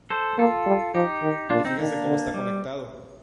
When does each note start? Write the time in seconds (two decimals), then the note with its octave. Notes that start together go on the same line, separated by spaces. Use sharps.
0.10 A4 C5
0.38 A#3 F4 A4
0.66 G3
0.94 F3 D#4 G4
1.22 D#3
1.50 A#2 D4 F4
1.65 C4 D#4
1.79 D#3 A#3 D4
2.07 D3
2.34 G3